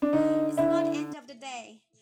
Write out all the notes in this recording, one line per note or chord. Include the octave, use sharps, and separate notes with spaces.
D4
D3 D#4
D3 E4